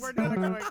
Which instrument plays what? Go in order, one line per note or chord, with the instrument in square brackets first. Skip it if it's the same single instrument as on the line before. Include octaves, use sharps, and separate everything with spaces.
[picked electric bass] A3
D#3
A3
F#3